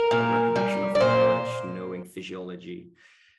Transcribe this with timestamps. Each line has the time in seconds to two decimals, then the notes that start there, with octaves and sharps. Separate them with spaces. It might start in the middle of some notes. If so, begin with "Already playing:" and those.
Already playing: A#4
0.11 A#2
0.56 G3
0.95 D5
1.00 A#2 C5